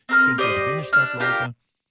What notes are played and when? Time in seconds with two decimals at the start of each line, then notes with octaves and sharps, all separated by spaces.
0.09 C4 A#4 F6
0.38 G4 C5 D5 D#5
0.93 D4 F6
1.20 D4 F4 G4 A#4